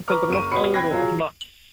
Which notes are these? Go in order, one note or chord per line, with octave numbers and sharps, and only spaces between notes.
B4 A#5 C#6 D6 F6
F#1 A#4 C#6 D#7
B2 F#4 C#5 B5 C7 C#7
G5 B5 F#6 G#6 A#6 C7
F#3 F4 G#4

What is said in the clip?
út heldur en oft áður og, og svona